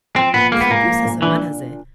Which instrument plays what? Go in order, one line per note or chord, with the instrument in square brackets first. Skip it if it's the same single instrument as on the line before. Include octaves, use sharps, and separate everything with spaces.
[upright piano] F3 [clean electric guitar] C4
[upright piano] A#2 [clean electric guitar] B3
[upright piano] G#3 [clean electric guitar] A#3
[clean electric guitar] B3
[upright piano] A#2 [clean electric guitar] A#3
[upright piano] F3
A#2
[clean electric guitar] E3 [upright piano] D4